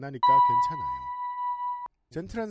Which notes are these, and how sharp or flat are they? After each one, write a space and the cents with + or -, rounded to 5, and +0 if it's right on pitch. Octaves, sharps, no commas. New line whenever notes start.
B5 -10